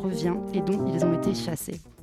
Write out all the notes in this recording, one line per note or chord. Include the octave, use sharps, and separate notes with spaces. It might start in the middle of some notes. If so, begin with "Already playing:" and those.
Already playing: G3
A#3
G3
G3
C3
D#4
A#2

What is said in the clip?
revient et dont ils ont été chassés,